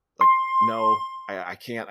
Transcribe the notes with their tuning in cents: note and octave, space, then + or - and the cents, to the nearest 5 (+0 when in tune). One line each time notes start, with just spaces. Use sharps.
C6 +15